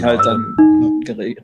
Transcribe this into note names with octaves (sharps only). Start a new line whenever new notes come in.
E6
D#4